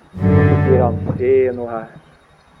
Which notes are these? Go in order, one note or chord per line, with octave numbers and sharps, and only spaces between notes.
G#1 F#2 D3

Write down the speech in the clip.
Og så sier han Se nå her.